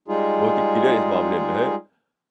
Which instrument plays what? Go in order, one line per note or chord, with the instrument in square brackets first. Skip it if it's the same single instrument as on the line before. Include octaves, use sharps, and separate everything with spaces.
[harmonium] G3 G#3 D#4 F4 G#4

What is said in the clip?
بہت ہی کلیئر اس معاملے میں ہے۔